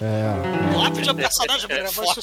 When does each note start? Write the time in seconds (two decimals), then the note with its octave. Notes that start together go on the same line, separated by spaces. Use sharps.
0.24 C#3
0.34 C3
0.44 F#3
0.53 E3
0.63 G2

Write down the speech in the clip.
É, é. O Lápide é um personagem Era muito voz forte.